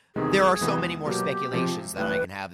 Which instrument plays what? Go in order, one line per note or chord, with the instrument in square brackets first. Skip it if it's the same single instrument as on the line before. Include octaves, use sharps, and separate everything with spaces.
[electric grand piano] E2 C3 D#3 G#3 [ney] G#4
[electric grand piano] E2 C3 E3 G#3 B3
[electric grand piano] B2 F#3 A#3 [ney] G4
[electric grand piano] C3 F3 G#3
[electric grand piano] A1 A2 E3 [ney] B4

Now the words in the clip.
There are so many more speculations that I can have.